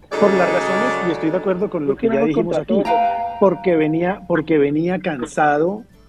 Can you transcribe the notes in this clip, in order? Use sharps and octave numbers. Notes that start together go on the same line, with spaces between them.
C#3 F#3 G#3 D#4 A4 D5
B4 F5 G5 A#5